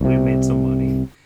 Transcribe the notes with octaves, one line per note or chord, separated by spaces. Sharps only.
C2 C3